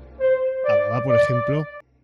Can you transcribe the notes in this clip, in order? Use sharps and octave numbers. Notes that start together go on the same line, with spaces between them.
C5
D5
D5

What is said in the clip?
hablaba, por ejemplo,